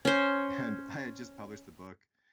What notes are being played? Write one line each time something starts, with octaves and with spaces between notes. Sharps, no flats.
C#4 C5